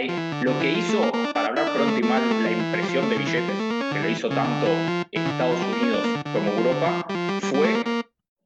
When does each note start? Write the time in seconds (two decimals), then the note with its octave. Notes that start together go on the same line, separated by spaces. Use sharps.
0.09 F3
0.17 E3
0.32 D3
0.47 D3
0.60 E3
0.75 F3
0.89 A3
1.03 A#3
1.13 A#3
1.25 D4
1.35 D4
1.56 E4
1.67 D4
1.78 A#3
1.88 A3
2.03 A3
2.17 A#3
2.31 A3
2.46 F3
2.59 E3
2.74 F3
2.82 G3
2.89 F3
3.02 A3
3.17 C#3
3.27 E3
3.37 F3
3.48 G3
3.59 A3
3.70 A#3
3.81 C#4
3.91 D3
4.02 E3
4.30 C#3
4.44 D3
4.66 E3
4.87 F3
5.16 E3
5.25 C#3
5.30 D3
5.40 E3
5.51 F3
5.62 G3
5.73 A#3
5.83 C#4
5.94 D4
6.04 A#3
6.15 D3
6.26 D3
6.36 E3
6.47 G3
6.58 F3
6.72 D3
6.86 F3
7.09 G3
7.15 F3
7.29 G3
7.43 G3
7.54 G3
7.64 A3
7.75 A#3
7.86 A#3